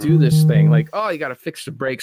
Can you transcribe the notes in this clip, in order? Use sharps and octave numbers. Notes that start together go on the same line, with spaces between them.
D#3
D#3
D#3